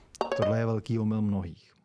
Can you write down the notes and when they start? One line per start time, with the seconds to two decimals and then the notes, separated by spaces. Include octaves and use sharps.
0.21 A#5
0.32 C#5
0.42 D#5